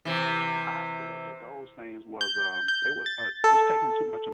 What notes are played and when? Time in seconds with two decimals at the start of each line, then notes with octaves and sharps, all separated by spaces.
0.05 C3 E3
2.21 G6
2.68 G6
3.06 A6
3.44 A4